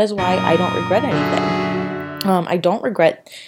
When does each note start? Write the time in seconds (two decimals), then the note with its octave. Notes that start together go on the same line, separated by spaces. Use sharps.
0.18 F#2 A#2 F#3 A#4 D#6
1.11 D3 F#4 G#4 E5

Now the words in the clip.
is why i don't regret anything. Um, I don't regret